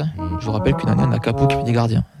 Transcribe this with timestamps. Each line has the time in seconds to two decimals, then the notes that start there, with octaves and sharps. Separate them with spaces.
0.18 D#4
0.31 D#4
0.45 C#4
0.58 F#3
0.71 E3
0.85 D#3
0.98 E3
1.25 C#3